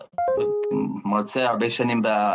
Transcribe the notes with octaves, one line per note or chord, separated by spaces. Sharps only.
F5
C5
G#4